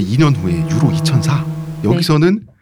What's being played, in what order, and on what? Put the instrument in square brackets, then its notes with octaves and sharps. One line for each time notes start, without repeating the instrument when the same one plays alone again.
[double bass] D#3 E3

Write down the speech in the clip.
2년 후에 유로 2004 여기서는